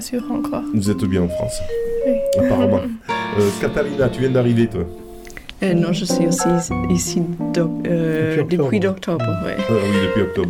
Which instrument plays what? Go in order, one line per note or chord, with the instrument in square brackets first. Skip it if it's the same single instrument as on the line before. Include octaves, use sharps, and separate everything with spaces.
[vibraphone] D4
C4
D#5
A#4
C#5
[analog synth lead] A2 [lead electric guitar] F#3 B5 [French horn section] A3 F4 [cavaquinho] A#4 C#5 D5
[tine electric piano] D#3 E3 G3 G#3
F3 F#3 C4 D4 B4 C5
B4 C5 F#5 A5 E6 G#6
C2 G2 F3 B3 C#6 C#7
E3 F4
E3 A#3 B3 D4
[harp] E5
[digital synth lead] C5
[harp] A#4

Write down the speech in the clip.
sûre encore. Vous êtes bien en France, Oui. apparemment. Euh, Catalina, tu viens d'arriver, toi? Euh, non, je suis aussi ici doc- euh, Depuis depuis octobre. d'octobre. ouais. Ah Oui, depuis octobre,